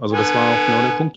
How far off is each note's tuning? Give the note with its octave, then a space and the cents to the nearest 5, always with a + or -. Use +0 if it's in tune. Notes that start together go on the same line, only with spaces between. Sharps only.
D3 +35 B3 +0 G#5 +20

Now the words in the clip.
Also das war auch genau der Punkt.